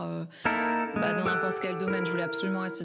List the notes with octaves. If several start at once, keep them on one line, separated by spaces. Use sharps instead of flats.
A#3 D#4 E4 A4 A#4
G#3
G4 A4 F#5 F#6
E4 A#4